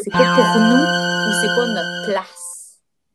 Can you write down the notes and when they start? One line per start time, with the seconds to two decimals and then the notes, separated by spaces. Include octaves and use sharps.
0.14 F3 C5 A5 F#6 G6